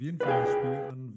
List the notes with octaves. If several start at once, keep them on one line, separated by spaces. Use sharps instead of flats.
G#4 B4 D5 F5 G5